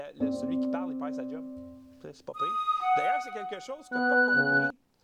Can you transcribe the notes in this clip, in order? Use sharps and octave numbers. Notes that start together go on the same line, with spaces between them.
C4 D5
D#6
F#5
B3 F#6
C#3